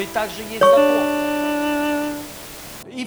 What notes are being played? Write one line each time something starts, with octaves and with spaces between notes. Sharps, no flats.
C#5 C#6
D4